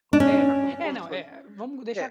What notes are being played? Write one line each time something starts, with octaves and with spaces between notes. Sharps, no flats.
D4
C#4